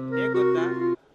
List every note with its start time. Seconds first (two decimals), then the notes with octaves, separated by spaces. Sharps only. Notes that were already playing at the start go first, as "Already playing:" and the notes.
Already playing: C3
0.11 A#4
0.34 F#4
0.57 F4
0.80 F4